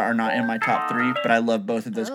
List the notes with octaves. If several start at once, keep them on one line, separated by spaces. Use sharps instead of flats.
C#5 G5 A5
G6
A#3 D#4 A4 G#6 C7 C#7
F#5 C6
E6 F6
C#4 D5 E5 F7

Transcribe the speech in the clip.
are not in my top three, but I love both of those Oh.